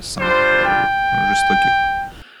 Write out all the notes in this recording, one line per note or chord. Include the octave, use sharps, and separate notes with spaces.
G3 D4 F4 C5
G5